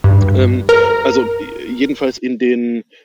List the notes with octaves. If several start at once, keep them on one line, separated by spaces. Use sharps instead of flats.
G2
A#4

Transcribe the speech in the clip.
Ähm, also jedenfalls in den äh,